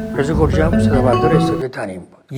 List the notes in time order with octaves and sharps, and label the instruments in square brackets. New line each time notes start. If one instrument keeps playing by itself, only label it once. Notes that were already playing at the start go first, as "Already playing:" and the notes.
Already playing: [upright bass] E2 [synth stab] A3
[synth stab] B2
[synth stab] C#2 [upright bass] F#2
[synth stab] F#3
[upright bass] G#2
[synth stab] A3
[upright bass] A2 [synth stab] B3
[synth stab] F#4
[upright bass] C#3
[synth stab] E3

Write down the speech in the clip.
رضا گرجی هم صدا بردار استادیو تنیم بود.